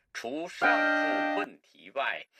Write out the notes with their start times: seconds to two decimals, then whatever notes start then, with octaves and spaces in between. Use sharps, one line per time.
0.62 D4 D#5 F5 G5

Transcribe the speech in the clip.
除上述问题外，